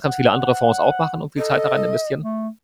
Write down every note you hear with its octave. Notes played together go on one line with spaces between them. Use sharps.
F#5
A4 D#5
A3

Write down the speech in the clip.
ganz viele andere Fonds auch machen und viel Zeit da rein investieren.